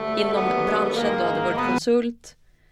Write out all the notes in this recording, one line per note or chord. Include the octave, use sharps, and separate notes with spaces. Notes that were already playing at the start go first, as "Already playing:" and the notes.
Already playing: D2 D3 G3 A3
D#2 D3 F#3 A3 B3
G#2 D#3 G#3 A#3
B2 G#3 B3